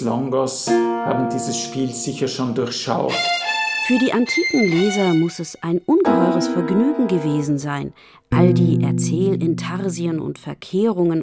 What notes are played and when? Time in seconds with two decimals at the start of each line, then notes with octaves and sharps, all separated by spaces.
0.67 A#3 F4
3.09 F5
3.45 A5
4.27 C7
4.73 F#5
6.05 B3 C4 E4 A#4 G#5
8.32 B2 F3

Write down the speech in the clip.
Longos haben dieses Spiel sicher schon durchschaut. Für die antiken Leser muss es ein ungeheures Vergnügen gewesen sein, all die Erzählintarsien und Verkehrungen